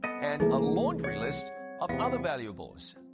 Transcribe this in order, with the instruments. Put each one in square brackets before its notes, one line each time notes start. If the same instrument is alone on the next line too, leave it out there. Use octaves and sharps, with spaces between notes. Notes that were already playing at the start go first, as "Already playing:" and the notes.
[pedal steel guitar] B3 A4 D#5
[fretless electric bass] C2 E3 A3 [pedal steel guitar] A#3 [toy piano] D#4 G#4
[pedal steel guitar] C#5 F#5
[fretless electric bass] E2 C3 [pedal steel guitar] B3 [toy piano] F5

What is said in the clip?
and a laundry list of other valuables,